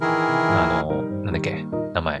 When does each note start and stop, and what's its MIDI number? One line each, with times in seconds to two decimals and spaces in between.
0.01 0.81 51
0.01 0.81 52
0.01 0.81 64
0.01 0.81 68
0.01 0.81 70